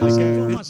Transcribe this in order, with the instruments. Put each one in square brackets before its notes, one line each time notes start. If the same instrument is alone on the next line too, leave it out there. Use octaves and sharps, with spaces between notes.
[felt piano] A#2